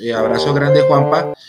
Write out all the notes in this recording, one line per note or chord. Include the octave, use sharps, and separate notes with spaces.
D#2
C5
D3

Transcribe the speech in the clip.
Eh, abrazo grande, Juanpa.